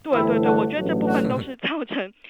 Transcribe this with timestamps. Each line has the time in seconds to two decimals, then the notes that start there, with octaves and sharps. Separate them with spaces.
0.12 G1 G2 E3 A3 C4 E4
0.43 D4 F#4
0.75 A1 G2 F#3 A3
1.06 D4 F#4